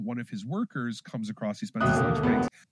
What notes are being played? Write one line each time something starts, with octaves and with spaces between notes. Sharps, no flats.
E1 D#2 B2 E5 D#6 F#6
D3 A#3
A1 B3